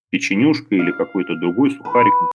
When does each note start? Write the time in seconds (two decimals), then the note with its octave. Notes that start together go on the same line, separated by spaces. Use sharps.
0.79 F5
1.85 B4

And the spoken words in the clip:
Печенюшкой или какой-то другой сухариком.